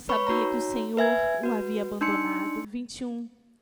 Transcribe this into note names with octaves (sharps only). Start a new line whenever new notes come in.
B4 C#5 B5 C#6
D#4 F#4 C#5 A#5
B4 E5 G#5 G#6
F#4 B4
D4 D#4 C6 C#7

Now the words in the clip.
sabia que o Senhor o havia abandonado. 21